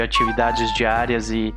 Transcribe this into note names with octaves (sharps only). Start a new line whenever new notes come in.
C#6
G5
A5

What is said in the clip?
atividades diárias e